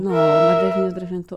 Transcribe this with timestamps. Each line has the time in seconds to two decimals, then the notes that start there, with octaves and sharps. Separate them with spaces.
0.11 A#4 E5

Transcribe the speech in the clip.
No, ma già hai finito 300...